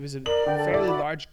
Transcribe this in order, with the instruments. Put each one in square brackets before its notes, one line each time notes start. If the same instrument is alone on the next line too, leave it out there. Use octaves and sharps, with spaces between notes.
[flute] A#4 [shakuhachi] D5 [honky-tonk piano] F#7
[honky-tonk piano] D3 [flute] G5
[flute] A4
[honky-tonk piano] E4 D5
[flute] F#4 [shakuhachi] B5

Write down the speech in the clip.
was a fairly large